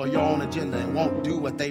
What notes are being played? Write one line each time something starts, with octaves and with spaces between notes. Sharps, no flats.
C4
F#2 C#4
D#3
F#2
F#3
F#2
D#3
G2 C4
E3
E3